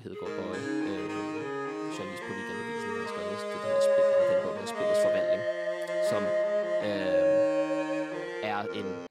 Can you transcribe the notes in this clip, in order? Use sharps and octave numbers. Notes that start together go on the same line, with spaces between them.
G#4
G#2 A#4
F4
C#3
D#4
D#3 F4
G#4
D#3 G#4
G#4
A#4
C#3 G#4
D#3
F3 F4
A#3
G#4
A#4
G#4
G#3 A#4
C#5
F3
G#3
A#3
F5
G#3 D#5
F3
F3 D#5
G#3
F3
G#3
F3
D#3
D#3 C#5
F3 A#4
F2